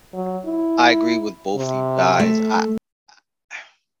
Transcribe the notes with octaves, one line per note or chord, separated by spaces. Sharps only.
F#3
E4
C3
A3